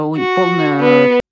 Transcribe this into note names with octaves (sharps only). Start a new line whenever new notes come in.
F#4
B3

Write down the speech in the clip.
полная